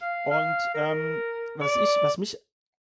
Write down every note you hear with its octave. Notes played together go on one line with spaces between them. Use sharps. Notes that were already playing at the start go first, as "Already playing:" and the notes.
Already playing: F5
F5
A#4
D5